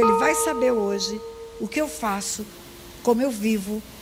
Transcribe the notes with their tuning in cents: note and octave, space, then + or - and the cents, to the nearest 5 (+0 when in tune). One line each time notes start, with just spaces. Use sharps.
A#4 -35 D#6 +5